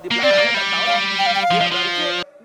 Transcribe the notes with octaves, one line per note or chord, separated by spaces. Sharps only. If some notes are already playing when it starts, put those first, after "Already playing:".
A#3
C4 D5
G3
A#3
G3
F5
G5
F5
G5
F5
F3
F3
F3